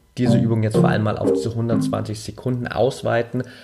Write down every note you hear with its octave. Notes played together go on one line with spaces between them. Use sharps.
C3 G3 A#3
C#3 F3 A#3 F4 A#4
G#3 C#4 G4 A#4
D#3 G#3 C4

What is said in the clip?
diese Übung jetzt vor allem mal auf diese 120 Sekunden ausweiten